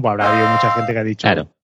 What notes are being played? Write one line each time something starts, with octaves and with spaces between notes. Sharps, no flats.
C4 C5 D#5 F5 E6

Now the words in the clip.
Pues habrá habido mucha gente que ha dicho, Claro.